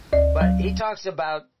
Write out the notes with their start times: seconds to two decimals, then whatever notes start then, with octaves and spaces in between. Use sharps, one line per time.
0.13 D2 D5
0.41 F#3